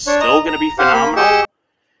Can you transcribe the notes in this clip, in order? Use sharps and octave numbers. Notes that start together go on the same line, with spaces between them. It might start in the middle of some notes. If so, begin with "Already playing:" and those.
D4 C#5
D#5 A#5
A#5
G4 C5 F5 F#5
A#3 B5
G4 G#4 D#5 G5 C#6 E6